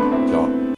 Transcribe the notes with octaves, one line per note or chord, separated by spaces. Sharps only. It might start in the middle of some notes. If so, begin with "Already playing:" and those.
Already playing: A3 B3 C4 D4 C5 B5
C4 E4
B3